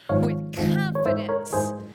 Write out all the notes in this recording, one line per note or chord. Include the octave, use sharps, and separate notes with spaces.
G#1 G#2 F3 C#5 F5
G#1 G#2 F3
C#5
G#2 E3 A#3 C5 E5
A#4 C#5
G#2 E3 A#3 G#4 C5